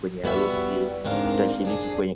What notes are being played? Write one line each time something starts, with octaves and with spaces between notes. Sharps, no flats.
G3 B3 F#4 E5
G#2 C4 D4 A#4 F5
D4 G#4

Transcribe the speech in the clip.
kwenye harusi tutashiriki kwenye